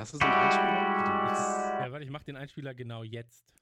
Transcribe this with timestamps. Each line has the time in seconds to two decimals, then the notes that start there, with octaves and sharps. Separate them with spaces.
0.21 G3 G#3 E4 F#4 G4